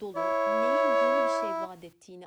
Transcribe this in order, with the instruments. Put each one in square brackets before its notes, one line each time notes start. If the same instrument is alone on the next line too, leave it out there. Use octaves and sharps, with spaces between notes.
[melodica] E4 [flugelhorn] C#5